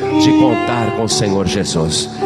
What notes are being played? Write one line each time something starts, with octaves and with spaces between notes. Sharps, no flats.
D#4
F4